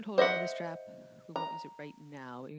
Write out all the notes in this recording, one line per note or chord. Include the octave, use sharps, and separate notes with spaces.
C5 D#5 E5 F#5
A#5